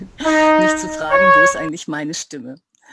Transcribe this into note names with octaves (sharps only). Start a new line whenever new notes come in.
D#4
C#5